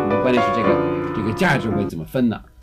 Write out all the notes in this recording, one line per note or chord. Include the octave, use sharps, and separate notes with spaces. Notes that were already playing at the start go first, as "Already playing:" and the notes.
Already playing: F#2 C#3 F3 D4 F#4 G#4 B4
B4 D5
C#5 F5
F#2 D3 F3 B4 D5
C#3 F3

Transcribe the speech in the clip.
那关键是这个这个价值会怎么分呢？